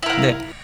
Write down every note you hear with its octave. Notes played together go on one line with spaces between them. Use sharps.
E4 A#4 F5 F#5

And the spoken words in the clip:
で